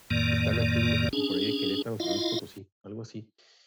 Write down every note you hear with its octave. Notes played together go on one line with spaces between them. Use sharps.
F2 A2 D#3 A#3 D5
C#4 D4 G#4
E4 F4 D#5 F5